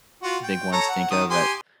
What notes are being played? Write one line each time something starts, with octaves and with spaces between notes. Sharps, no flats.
F4 F#4 F#5
G5
A4 C#5 A#5
F#5
D#3 D#6
G4 G#5 C6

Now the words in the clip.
the big ones you think of that